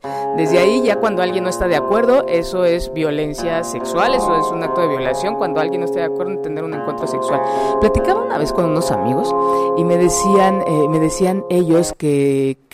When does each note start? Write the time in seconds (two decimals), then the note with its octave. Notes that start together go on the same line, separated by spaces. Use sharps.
0.04 C#3
0.46 C3
0.88 A#2
1.29 A#2
1.72 C3
3.38 A#2
3.80 C3
3.98 G#3
4.06 F#3
4.14 F3
4.22 D#3
4.64 C3
5.05 C#3
6.72 A#2
7.00 C3
7.28 C#3
7.56 C3
7.97 A#2
8.39 C3
8.81 C#3
9.23 F3
10.06 F3
11.73 D#3